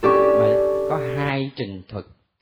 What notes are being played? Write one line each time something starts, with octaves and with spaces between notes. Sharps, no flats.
C#4 D4 G4 A4